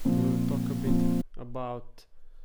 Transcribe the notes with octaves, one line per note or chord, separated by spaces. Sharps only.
A#2 F3 C4
A#2 F3 C4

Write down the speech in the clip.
we'll talk a bit about